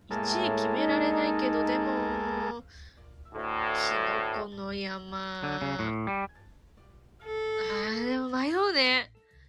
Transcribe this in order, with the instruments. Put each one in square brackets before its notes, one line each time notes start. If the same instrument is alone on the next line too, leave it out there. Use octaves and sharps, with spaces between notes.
[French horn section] A2 [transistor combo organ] G#3 A#3 A4
[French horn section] D#4
[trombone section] D2 A2
[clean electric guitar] D3
C#3
A2
G3
[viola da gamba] A4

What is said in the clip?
1位決められないけど、でも、キノコの山。あー、でも迷うね。